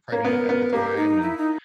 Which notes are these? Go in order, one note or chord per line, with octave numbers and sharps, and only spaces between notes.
A#3 C#5
B3 A#4
B3
A#3 G4
D#4
E4
D#4